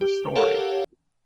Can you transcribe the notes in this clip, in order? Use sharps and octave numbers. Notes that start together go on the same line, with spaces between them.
G4
G4 A4 A#4 C#5 F5 F#5